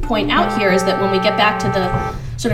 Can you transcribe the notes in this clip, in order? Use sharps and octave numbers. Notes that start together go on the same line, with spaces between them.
D4
G#3 G4 A4
F#3